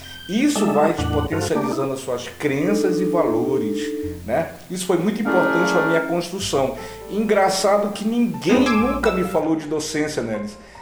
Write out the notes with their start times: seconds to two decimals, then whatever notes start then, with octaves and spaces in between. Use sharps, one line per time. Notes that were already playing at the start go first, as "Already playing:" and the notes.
0.04 G6
0.56 G3 G#3 D4 D#4 A4 E5
0.98 E2 A2 D4 F#5
1.32 G2 F#4 A4 C5 F5
1.55 A3 A#3 D4 G4 D5
1.73 D#4 E4
2.62 D4 D#4 A4
5.26 A3 C#4 E4 G#4 A#4 D5
8.49 G#3 B3 C4 D#4
8.66 G#5 C6 D6 E6
9.03 G3 E6